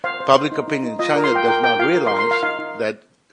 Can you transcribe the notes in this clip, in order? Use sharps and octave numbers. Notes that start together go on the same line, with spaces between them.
C5 F5
C5
C5
D#4
D#4
D#4
F4 D#5
A#4
C6
F4 G5
A#4 G5
A#4 G5
F4 F5
A#4
C6
A#4
C6
A#4 F5
D#4 F5
D#4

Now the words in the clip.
Public opinion in China does not realize that